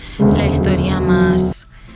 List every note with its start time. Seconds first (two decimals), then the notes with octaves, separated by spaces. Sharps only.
0.19 E1 D2 C#3 G#3
0.60 F#3
0.99 F#3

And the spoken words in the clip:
la historia más